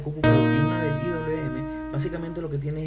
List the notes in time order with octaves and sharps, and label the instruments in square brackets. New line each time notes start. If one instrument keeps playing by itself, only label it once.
[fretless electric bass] A#2 [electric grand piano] D#4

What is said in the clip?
QQQ y una del IWM, básicamente lo que tiene